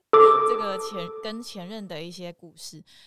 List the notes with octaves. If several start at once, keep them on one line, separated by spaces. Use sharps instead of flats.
A4 D6